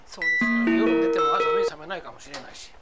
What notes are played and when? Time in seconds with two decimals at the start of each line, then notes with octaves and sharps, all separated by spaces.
0.22 B6
0.41 A#3
0.67 E4
0.87 A#4
1.18 E6
1.40 A#4